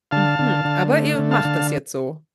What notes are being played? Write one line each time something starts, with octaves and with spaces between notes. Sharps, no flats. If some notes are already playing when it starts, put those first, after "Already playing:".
D3 F5 A5
D3
D3
A3
D3
F5 A5
D3